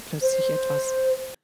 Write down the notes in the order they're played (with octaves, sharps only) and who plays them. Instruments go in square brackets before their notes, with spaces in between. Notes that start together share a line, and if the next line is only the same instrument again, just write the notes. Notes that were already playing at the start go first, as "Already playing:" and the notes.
[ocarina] C5